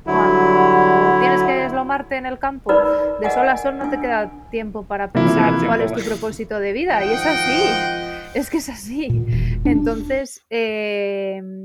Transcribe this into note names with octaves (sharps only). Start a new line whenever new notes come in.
D3 F#3 E4
D#4 A#4 B4 D5 B5
A#4 D#5 F#5 G#5
D4 G#5
C3 E3 F3 A#3 E4
G#1 F3 D#5 F#5 G5
A#2
E1
D4